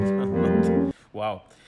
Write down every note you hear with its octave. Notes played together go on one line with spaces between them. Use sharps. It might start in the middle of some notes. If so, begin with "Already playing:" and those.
Already playing: G2 G3
F2 A#3
G3
A3
A#3
C#4